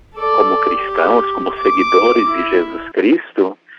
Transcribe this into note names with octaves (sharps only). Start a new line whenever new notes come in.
A4 D5
G4
D6
E4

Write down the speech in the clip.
como cristãos, como seguidores de Jesus Cristo,